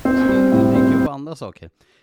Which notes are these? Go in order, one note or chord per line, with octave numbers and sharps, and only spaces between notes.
C4
G3
A2
C4